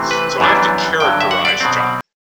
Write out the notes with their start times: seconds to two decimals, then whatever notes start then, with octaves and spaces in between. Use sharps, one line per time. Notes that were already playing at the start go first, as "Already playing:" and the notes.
Already playing: C3 E3 A3 C4
0.11 B4
0.40 F#2 E3 G3 B3 D4
1.00 G2 D3 F#3 G5
1.21 E5
1.31 F#5
1.45 D5
1.60 B2 F#3 C4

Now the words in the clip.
So I have to characterize John.